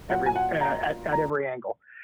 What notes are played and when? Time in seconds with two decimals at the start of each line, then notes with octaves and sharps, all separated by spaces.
0.10 A#2 F#3 F#5
0.26 G#5
0.36 F#5
0.61 A#5
1.12 A#5